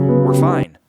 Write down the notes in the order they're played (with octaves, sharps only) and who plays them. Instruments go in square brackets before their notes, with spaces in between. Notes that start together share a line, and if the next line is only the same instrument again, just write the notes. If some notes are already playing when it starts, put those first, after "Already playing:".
Already playing: [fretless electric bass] C#3 [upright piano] F#3
[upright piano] B3
G4
D#4